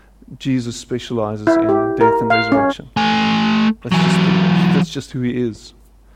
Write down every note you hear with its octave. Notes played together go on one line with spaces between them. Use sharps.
E4
G4
A#4
F5
C#4
A3 G#5
E3 F#3